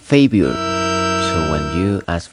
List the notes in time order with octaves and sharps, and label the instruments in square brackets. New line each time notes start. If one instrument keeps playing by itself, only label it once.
[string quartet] F#2 E4 A#4 E6 G6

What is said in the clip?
favor. So when you ask